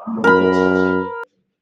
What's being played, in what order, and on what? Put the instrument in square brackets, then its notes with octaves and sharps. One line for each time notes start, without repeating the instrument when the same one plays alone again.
[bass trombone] F#2 [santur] A#4 B5